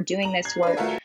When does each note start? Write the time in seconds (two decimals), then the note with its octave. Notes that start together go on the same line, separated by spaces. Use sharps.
0.23 A#5 F#7
0.45 G#6 C7
0.63 D4 B4
0.77 A3 F4 F#4 A4 A#4 E5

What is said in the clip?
doing this work